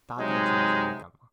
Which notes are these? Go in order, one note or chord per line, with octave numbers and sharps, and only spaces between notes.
C3 F#3 G#3 D#4